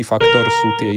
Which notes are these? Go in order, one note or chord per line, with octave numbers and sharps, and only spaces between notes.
A#4